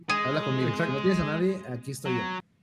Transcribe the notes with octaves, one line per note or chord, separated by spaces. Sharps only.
G#3 G#4
F#3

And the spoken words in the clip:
Habla conmigo. Si no tienes a nadie, aquí estoy yo.